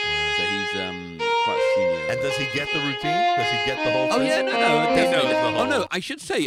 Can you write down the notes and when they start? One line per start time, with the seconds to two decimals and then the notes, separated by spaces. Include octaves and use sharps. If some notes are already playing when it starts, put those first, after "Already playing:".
Already playing: G#4
1.19 A#4
1.56 C5
1.93 C5
2.29 G#4
2.66 G#4
3.03 F4
3.40 G#4
3.77 D#4
4.13 C4
4.51 A#3
4.86 C4
5.24 D#4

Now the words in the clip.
Wow. So he's um quite a senior. and like, does he get the routine? Does he get the whole Oh thing? yeah, no, no, definitely. He knows the whole. Oh no, I should say.